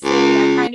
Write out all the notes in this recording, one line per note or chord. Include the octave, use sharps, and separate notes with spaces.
C#2